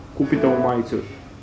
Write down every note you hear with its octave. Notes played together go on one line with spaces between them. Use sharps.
F#3
E2 E3 A3
B3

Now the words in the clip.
kupite ovu majicu,